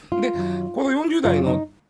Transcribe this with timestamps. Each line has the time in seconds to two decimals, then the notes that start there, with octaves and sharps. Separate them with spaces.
0.12 F4
0.34 F#2 D#3 F#3
1.24 F#2 C#3 F#3 F4
1.47 D#4